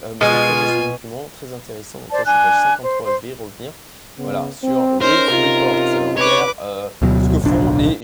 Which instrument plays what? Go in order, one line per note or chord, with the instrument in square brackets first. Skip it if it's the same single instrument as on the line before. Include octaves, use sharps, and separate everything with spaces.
[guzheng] B2 [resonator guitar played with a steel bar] G#3 [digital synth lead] F4 [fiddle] G#5
[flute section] C5 D5 A5
D4 G#5 F#6
C5
C5
[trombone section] C#3 B3
C4
[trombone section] C#4 D#4 [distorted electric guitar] A#4 [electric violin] C5
[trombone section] C3 C#4 D#4 [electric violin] F4
[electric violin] B4 D6 [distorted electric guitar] C#5
[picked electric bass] D2 B2 F#3
D1 B1 D4